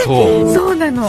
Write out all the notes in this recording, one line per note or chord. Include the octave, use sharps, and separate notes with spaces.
G#2 E3 A3 E4 A4